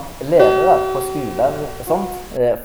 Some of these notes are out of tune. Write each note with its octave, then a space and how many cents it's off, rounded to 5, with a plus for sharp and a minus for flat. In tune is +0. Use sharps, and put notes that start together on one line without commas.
F#4 +45
F#4 -40